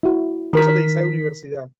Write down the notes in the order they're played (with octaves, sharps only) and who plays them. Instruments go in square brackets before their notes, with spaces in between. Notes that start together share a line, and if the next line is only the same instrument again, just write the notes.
[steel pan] E4 F#4
[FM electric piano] D#3 B6 [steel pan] A#4 A#5